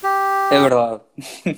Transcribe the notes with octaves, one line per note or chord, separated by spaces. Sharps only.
G4